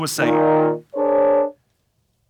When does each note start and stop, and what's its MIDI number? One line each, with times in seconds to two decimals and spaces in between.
0.19 0.71 46
0.19 0.71 51
0.95 1.43 62
0.95 1.43 68
0.95 1.43 70
0.95 1.43 72
0.95 1.43 73